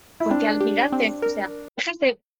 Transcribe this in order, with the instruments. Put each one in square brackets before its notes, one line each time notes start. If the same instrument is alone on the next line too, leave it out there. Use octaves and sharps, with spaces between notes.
[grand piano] E4
[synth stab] C4 [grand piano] D4
[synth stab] G4
C4
A#4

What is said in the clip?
porque al mirarte, o sea, dejas de,